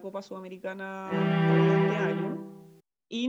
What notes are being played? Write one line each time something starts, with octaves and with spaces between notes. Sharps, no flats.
E3 G3